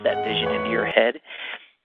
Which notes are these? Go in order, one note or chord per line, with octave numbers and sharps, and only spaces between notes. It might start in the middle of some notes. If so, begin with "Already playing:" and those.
Already playing: G#2
G#3 F#5
E2
B4
E3 C#5
E3